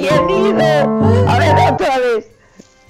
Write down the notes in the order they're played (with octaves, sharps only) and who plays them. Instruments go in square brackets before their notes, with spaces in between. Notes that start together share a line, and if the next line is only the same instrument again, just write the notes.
[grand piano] F3 C6
A3
D3
A3
G2
G2
D3 A#5
G5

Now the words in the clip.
Bienvenido. A ver, otra vez.